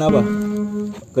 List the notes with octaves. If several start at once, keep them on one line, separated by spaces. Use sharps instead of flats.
G#3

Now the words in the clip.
apa ke